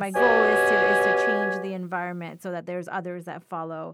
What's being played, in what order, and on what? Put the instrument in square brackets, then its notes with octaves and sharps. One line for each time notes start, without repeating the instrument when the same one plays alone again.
[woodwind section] B2 C#4 G4 G#5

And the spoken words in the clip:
my goal is to is to change the environment so that there's others that follow